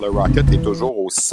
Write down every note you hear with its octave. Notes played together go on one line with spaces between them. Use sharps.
C#3
C3
C#3
E3